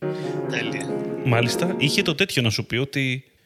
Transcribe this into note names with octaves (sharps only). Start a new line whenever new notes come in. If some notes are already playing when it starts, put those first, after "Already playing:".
D#3 F#3
C#3 F3
C#3
C3 D#3
C#3 F3
F3 G#3
F3 G#3
F#3 A#3
A#3
F3 G#3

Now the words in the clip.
Τέλεια. Μάλιστα, είχε το τέτοιο να σου πει ότι